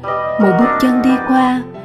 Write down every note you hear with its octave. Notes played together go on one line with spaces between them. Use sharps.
G3 D#5
F#4 A#4
C4 D4 D#4
B4 G5 D6